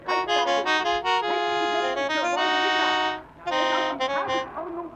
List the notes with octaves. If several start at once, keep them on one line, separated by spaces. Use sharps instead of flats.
F#4 A#4
F4 G#4
C#4 F4
D#4 F#4
F#4
F4 G#4
F#4 A#4
F4 G#4
C4
C#4
D#4
F4
D#4 F#4
F4
C4 D#4
C4
C#4
C4